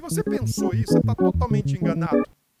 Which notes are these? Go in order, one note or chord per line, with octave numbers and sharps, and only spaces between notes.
E3
G#3 C#4 G#4
A2
G#3 C#4 F#4
A2
E3 B3 D4 G#4
A2
F#3 C#4 F#4
E2
C#3 G#3
C#3
E3 G#3 C#4
E3
B3 D4 G#4 D5